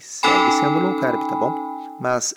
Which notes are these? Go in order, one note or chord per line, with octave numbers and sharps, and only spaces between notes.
C#4 D#4 A4 G5 G#5 B5